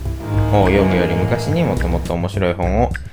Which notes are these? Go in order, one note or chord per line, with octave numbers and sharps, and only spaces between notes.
G#2 D#3 G#3 A#3
F#2 C#3 E3
A2 E3
E2 B2